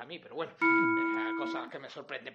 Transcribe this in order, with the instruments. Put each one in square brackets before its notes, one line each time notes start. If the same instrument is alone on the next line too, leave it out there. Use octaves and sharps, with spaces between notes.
[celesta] E4 B5 F6 C#7